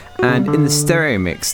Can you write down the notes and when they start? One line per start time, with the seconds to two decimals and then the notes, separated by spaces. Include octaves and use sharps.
0.19 F#4
0.29 C#3
0.38 G3
0.48 D3